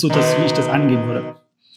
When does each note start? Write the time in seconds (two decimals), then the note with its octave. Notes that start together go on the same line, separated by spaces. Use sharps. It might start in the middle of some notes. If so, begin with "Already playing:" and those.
0.10 B2 D#3